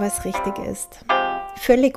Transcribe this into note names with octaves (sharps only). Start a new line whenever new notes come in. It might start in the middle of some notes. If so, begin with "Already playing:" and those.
Already playing: F4
C3 G3 C4
C3 F3 G#3 G4